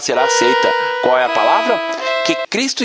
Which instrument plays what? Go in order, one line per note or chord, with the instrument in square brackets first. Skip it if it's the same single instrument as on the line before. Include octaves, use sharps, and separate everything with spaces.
[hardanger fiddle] A#4 B4
E4 D#6
C5 E5